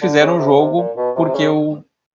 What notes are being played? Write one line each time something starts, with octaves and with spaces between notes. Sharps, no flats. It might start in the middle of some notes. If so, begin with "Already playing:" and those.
D3
C#3
C3
C3
A#2
B2
C3
C3
C#3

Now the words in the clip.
fizeram o jogo porque o,